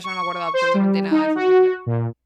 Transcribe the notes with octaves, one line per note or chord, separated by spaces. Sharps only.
C#6
C5
G3
D#4
F#4
A#2